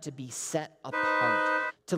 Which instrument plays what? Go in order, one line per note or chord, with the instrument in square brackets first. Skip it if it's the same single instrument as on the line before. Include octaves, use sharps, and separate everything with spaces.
[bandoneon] D#4 B4 C5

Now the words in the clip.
to be set apart, to